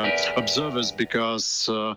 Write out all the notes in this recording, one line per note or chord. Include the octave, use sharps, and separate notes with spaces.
E2 G4 A#4 B4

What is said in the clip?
observers because